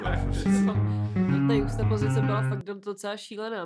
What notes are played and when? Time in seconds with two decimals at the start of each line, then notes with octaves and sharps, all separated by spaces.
0.05 F#1
0.46 G3
0.75 G#2
1.16 F#3
1.29 C#3
1.55 D1
1.82 G#2
2.01 C3
2.23 C3